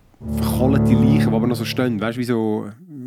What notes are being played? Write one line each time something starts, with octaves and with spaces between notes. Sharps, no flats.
D2 A2